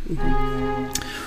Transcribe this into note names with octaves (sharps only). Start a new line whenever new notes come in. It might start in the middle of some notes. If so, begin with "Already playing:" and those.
C3 G#4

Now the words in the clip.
Mhm.